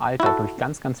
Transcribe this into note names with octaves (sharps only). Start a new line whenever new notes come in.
E4 F#4 A4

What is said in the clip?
Alter durch ganz, ganz